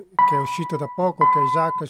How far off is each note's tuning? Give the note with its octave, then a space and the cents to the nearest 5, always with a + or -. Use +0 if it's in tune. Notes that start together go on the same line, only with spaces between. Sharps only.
B5 -5
B5 +35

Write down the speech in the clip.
che è uscito da poco, che è Jacques,